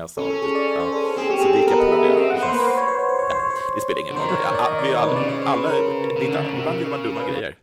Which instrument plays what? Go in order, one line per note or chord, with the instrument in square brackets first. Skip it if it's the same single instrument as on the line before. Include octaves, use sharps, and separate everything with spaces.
[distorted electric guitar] C#4 [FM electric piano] A4
[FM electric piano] A4
G#4
D5
D5
C5
A4
A4
[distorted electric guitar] C4 [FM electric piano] G#4
[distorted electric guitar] C#4 [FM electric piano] G4
[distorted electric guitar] C4 [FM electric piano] G#4
[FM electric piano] A4
[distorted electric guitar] B3 [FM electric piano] A#4
[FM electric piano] D#5
E5
E5
[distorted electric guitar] C#4
[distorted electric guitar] C4 [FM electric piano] D#5
[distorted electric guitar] B3 [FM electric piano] F#5
[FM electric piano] C5
[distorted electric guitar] A#3 [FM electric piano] B4
[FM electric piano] C5
C#5
C5
C#5
C5
C#5
C5
C#5
C5
[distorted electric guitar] D3
[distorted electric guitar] D#3 [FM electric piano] C5
[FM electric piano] C#5
C#5
D5
D#5
D5
C#5
B4
[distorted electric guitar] C3
[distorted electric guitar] C#3 [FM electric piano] D5
[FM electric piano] C#5
C5
B4
A#4
[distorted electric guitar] C#3
D3
C#3
C3
C#3
[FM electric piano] B4